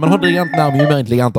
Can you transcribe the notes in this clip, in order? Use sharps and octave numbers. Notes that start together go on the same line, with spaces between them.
C#4
A6
F5
D5